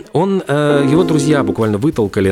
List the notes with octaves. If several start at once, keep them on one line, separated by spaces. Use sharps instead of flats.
C4 E4 F4 G#4 A#4